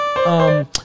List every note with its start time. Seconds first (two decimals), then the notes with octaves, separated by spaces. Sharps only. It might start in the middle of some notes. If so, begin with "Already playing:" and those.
Already playing: D5
0.16 C5
0.40 C5
0.47 D5